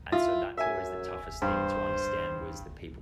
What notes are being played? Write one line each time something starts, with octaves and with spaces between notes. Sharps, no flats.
E4 F4
F#2 E5 G#5
G2 C5